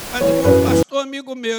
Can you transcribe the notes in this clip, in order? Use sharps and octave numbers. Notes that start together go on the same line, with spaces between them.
E3 C#5
F#2 B4
E3